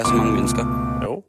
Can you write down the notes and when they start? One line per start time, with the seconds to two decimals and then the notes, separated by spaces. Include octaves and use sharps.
0.05 C#2 B2 A3 D6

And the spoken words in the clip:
er så mange mennesker. Jo.